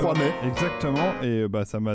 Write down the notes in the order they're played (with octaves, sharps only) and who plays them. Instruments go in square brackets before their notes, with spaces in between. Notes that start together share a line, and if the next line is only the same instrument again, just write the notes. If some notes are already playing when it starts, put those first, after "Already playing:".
Already playing: [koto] C4 D#4
C3 F3 A3 A#4
A#2 F#3 A#3 B4
B2 G#3 C4 B4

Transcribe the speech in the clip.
3 mai. Exactement. Et bah ça m'a.